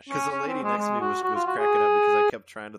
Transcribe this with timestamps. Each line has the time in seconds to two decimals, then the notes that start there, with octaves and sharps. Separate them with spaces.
0.09 C#4
0.31 C#4
0.47 C4
0.63 G#3
0.78 G#3
1.00 F#4
1.24 F#4
1.35 F4
1.46 F#4
1.58 G#4